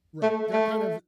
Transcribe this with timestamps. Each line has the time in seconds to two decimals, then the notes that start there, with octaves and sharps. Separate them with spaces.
0.23 A3
0.53 A3